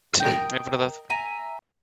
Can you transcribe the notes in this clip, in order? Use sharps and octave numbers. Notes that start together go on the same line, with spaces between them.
A#4 D#5 G5
E5 G#5 A#5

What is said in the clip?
Sim, é verdade.